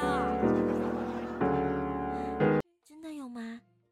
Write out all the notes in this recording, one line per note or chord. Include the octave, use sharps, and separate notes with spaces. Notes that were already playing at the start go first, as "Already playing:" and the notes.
Already playing: D2 C#3 F#3 B3
A#2 G3 B3 D#4
D2 C#3 F#3
D#3 G#3 B3